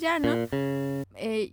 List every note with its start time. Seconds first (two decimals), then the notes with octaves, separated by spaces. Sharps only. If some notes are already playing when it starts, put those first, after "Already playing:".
0.24 A#2
0.53 C#3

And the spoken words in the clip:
ya, ¿no? Eh,